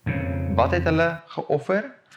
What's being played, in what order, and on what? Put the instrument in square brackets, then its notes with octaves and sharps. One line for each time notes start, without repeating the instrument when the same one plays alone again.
[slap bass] F2 C#3